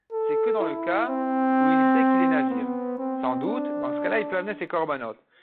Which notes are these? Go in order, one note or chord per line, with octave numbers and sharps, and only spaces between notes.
A4
E4
C4
B3
C4
D4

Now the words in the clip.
c'est que dans le cas où il sait qu'il est nazir. Sans doute, dans ce cas-là, il peut amener ses corbanotes.